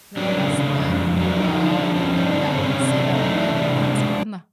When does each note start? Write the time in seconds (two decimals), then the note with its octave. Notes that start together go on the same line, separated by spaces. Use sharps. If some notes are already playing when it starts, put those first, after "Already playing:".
0.17 F#3 D4
0.37 C#3
0.57 C#3
0.77 F2
0.97 F2
1.16 F#3
1.26 D4
1.36 F3 D#4
1.56 D3
1.66 D4
1.76 F3
1.95 F3 C#4
2.15 G2 D#4
2.24 D4
2.35 D3
2.47 C4
2.54 C3 C#4
2.74 C3
2.84 D4
2.95 A3
3.14 A3 D#4
3.33 E3 D4
3.46 C#4
3.53 C3 D4
3.74 A2
3.93 G#3